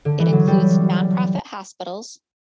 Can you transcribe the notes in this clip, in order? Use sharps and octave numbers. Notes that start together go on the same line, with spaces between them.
D3
E3
F#3
G3